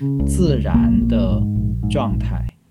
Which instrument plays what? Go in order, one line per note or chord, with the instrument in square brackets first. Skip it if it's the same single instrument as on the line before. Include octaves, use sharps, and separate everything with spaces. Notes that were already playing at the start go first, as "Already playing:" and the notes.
Already playing: [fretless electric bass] C#3
C#2
C#2
A#1 A#3
A#1
G#2
A#1
G#2
A#1